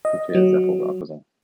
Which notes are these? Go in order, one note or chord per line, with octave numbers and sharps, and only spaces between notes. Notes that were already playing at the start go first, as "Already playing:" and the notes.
D#5
F#3